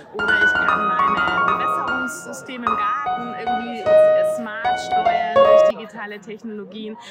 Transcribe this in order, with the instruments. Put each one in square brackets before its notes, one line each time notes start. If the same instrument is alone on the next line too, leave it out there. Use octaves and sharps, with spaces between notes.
[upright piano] F6
F#6
F#6
F6
D#6
C#6
D#6
F6
F6
C#6
D#6
F6
D#6
F#5
F#5
D#5
F#5
F#5
F5
C#5
D#5